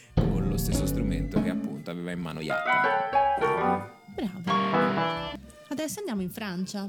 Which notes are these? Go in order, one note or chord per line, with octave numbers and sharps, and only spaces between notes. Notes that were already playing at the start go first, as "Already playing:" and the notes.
D1 A1 E2 F3
G1 F#3 C#4
G#3 A3 C#4
D#5 F5
E5 F#5 B5
A4 C#5 G5
C#5 G#5
F#4 A4 A#4
G3 B3
G3 A#3 A#4 C#6
E3 B3 E5
E3 D4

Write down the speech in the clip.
con lo stesso strumento che appunto aveva in mano Yattaman. Bravi. Bravi. Adesso andiamo in Francia.